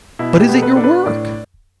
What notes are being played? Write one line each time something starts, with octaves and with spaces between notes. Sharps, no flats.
B2 E4
G4
B3
A4
B4
D4 A4
B4
A2 D5